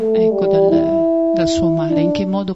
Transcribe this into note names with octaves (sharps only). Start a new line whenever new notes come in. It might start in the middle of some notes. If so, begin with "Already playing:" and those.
Already playing: A3
G3
E4
D4